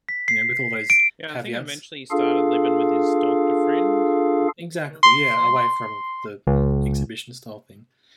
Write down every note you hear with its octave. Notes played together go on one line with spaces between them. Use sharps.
B6
C7
D7
D4 F4 G#4 A4 F5
C6
C#2